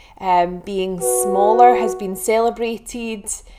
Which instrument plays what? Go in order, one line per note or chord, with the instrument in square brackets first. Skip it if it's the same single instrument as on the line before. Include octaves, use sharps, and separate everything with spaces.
[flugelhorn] F#4 [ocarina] B4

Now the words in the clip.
um, being smaller has been celebrated.